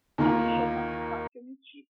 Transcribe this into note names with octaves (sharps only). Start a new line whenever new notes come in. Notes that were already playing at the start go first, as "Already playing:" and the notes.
D#2 D#3 A#3 F4